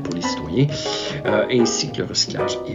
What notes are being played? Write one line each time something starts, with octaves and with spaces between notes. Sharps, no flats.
B3 C4 A5 B5
G#4 C#5 F#5
F#4 G#4 A#4 B4
A#3 G4 G#4
F#4 A#4 B4 D5 D#5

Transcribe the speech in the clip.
pour les citoyens, ainsi que le recyclage. Eh